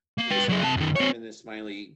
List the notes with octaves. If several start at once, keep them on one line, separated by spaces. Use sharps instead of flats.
A#3
B4 G5
F#3 G#4
C3 A5
F#2 D#3
C4 C#5